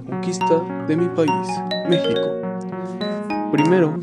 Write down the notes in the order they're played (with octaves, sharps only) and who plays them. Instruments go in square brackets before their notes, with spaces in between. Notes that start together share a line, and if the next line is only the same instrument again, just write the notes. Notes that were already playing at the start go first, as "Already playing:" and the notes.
[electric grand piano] F#3
[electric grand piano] F#3 [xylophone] A#5
[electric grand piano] C#4
F#4
[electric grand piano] F#3 [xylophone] A#5
[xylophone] G#5
[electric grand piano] F#3
[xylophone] D#5
[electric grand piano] C#4
[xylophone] C#5
A#4
[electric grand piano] F#4 [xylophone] C#5
[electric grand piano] F#3
F#3
[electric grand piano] G#3 [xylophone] D#5
[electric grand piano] D#4 [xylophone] G#5
[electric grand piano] C#3 [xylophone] A#5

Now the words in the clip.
conquista de mi país, México. Primero